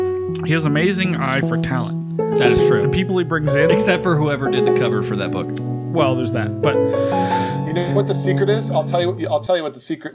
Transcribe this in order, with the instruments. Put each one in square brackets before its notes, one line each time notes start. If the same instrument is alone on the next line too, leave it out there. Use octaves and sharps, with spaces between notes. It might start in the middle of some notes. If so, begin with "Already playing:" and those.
Already playing: [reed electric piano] F#2 [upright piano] F#4
[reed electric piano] E3
A3
E3
E3
E3
[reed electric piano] A3 [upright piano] A4
[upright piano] G#4
F#4
[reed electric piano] C#3 [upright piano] G#4
[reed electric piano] B2
C#2
[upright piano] C#5
B4
[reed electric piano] A3 [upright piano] A4
[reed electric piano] B2
[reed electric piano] G#3 [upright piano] F#4
[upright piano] G#4
F#4
[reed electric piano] B2
D4
B2
[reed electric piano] G#2 [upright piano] E4
[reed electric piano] G#2
[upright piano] A4
[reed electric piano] C#4 [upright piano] B4
[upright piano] C#5
[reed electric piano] F#3 [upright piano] G#5
[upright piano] A5
[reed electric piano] C#3
C#3
C#3
A3
A2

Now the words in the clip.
He has amazing eye for talent. That is true. The people he brings in. Except for whoever did the cover for that book. well, there's that, but You know what the secret is? I'll tell you. I'll tell you what the secret.